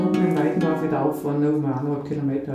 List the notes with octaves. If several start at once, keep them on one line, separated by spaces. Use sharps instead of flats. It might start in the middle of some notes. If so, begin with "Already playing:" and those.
Already playing: D#4 F#4
F#3
F#3
C#4